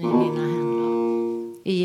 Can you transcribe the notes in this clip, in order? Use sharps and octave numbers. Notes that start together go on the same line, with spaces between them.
A#2
B2
A#2